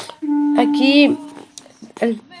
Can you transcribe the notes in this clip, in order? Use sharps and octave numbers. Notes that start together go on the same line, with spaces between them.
D#4
D4